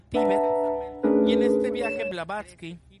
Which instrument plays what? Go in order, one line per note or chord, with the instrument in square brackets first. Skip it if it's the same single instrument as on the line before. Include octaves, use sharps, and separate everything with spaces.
[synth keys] D4 B4 E5 F#5 A5 A#5
A3 C#4 D4 G#4 A#4 B4
C#5 E7